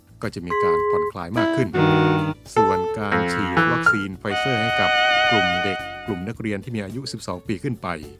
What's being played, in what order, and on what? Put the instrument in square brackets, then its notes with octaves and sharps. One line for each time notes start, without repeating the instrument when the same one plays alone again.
[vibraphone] G#4 [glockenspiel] C6 B6
[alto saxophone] E4
[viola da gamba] G2 D#3 [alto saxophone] F#4
[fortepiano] A4
F2
E3
F6
[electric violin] D#5 F#5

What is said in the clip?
ก็จะมีการผ่อนคลายมากขึ้นส่วนการฉีดวัคซีนไฟเซอร์ให้กับ กลุ่มเด็ก กลุ่มนักเรียนที่มีอายุ 12 ปีขึ้นไป